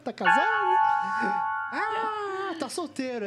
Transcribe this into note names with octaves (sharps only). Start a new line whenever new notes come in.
G#5 A5 C#6 F6 F#6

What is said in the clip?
Tá casado? Ah, tá solteiro.